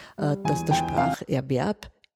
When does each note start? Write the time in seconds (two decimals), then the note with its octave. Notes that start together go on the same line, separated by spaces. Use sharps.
0.18 G3
0.44 E2 G#5
0.70 E2 G5
0.97 C3 F5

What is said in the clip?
dass der Spracherwerb